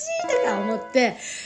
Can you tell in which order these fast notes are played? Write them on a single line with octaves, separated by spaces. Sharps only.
F5 E4 C#5 B4